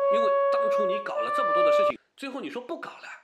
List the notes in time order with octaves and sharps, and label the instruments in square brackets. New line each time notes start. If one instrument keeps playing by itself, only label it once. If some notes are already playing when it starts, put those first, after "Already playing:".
Already playing: [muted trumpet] C#5
D5